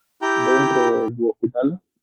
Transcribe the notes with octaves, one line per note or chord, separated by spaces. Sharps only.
E4 G4 G5 A#5 G6